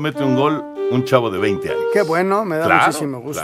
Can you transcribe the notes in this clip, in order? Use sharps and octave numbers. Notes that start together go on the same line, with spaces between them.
D4
G4
G4
A#4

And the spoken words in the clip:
mete un gol un chavo de 20 años. Qué bueno, me da Claro, muchísimo gusto.